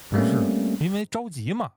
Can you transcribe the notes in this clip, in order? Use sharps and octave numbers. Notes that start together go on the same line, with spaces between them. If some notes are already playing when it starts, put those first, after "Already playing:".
G3 A3 A#3 C4 C#4